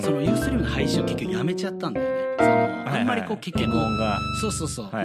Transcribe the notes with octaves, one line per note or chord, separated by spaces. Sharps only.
G4 B4 D5
E2 B2 D3 B3 D4 E5
C#2 A#2 G6
A1 B3 A#4
F3 A3
F#3
C4
A#2 D#4 A#4 E5 F5
D2 G2 B2 A3 E6